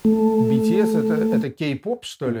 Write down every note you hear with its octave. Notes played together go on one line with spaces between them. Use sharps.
A3